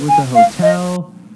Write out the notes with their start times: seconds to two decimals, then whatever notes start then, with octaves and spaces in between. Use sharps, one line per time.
0.09 G#5
0.35 F5
0.62 D#5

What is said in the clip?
with the hotel.